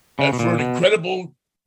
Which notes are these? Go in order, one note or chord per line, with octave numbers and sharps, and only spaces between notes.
C#3
B2
A#2
B2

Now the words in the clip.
for an incredible,